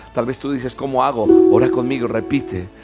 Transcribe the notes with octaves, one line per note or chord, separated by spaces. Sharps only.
E4 F#4